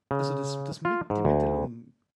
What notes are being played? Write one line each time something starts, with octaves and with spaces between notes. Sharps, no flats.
C#3
F4
G#2
D2